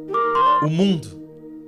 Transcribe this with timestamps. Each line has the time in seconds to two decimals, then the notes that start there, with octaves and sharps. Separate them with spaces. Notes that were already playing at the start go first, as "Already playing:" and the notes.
0.08 G4
0.13 A#4 D6
0.35 C6
0.41 C5
0.46 D5